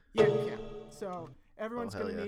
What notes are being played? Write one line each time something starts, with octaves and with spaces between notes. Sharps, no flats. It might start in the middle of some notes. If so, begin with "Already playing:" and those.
A2 D3 G#4 E5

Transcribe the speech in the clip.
yeah you can so everyone's Oh, going to yeah.